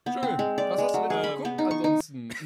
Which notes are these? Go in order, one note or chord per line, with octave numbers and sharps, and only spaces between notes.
B3
C4
G#3
D5
G#3
F#3
G#4
B5
B3
D#4
C#6
D#4